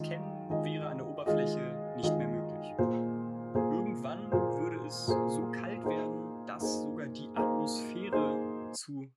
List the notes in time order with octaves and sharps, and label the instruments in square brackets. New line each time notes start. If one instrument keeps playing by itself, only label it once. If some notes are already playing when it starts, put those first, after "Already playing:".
Already playing: [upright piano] D#3 G#3 F4 G#4 D#5
D#3 G#3 F4 G#4 D#5
D#3 G#3 F4 G#4 D#5
D#3 G#3 F4 G#4 D#5
A#2 A#3 G#4 C5
A#2 A#3 G#4 C5
A#2 A#3 G#4 C5
A#2 A#3 G#4 C5
A#3 D#4 G#4 C5
A#3 D#4 G#4 C5
A#3 D#4 G#4 C5
A#3 D#4 G#4 C5